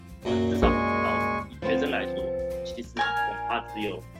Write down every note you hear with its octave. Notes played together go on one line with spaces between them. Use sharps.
F#2 A#2 F#3
A#1 G#3 G#5 C#6
F3 B3 C4 F4
A#4 G#5 F6